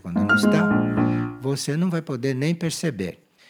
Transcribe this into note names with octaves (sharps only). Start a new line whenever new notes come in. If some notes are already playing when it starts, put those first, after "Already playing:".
G#2
F6
G#3
A#1
A#1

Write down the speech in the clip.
quando não está, você não vai poder nem perceber.